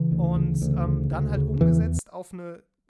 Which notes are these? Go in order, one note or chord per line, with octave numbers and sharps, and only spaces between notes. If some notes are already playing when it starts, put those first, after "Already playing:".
Already playing: C#3 E3
D2
C#3
D2
C#3
D2
C#3
E2 E3